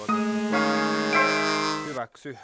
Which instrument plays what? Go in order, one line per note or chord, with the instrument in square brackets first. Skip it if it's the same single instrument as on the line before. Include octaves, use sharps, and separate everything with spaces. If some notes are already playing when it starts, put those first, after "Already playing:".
[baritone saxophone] G#3 [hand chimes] A3 [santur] D#6
[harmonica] D#3 [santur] C#4 F5 G#5
[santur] C5 E5 G5 [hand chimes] D7